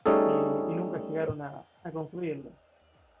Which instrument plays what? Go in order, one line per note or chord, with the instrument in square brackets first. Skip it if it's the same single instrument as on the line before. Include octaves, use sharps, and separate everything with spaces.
[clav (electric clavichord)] G3 A3 C#4 D#4 G#4 A4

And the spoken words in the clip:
y, y nunca llegaron a, a, concluirlo.